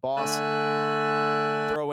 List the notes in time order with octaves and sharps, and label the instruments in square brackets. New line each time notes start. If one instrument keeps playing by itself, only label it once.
[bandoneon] D3 A3 D5 G#5 E6 F#6